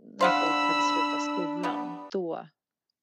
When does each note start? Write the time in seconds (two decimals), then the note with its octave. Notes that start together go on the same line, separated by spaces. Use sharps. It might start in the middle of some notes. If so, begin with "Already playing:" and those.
0.21 D4 C5 F5 F#5 B5 E6
1.63 G3 B3